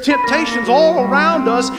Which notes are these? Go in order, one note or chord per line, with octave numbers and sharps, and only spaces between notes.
B4
A#3 A#4
A4
A#4
F#3
G3
C4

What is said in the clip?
temptations all around us.